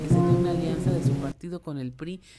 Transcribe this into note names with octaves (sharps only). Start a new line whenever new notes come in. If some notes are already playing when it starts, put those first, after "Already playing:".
Already playing: D#3
C#3 F3 F4
C#3
C4
F#3
C#3
C#3